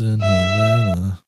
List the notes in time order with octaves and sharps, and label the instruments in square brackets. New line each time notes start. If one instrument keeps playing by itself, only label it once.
[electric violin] E5